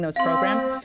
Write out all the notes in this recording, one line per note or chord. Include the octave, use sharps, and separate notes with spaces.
C4 F5 C6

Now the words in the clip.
those programs.